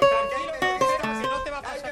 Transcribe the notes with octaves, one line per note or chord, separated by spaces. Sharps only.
C#5
F#4
C5
A3
C5